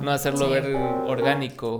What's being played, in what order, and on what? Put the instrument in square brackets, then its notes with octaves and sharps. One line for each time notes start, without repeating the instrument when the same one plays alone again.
[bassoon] C#3 [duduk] B3
[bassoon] F#2 [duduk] C4 [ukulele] G4 D5 G#5
[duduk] C#4 [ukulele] A#4 B4 A#5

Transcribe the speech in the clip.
No hacerlo ver orgánico.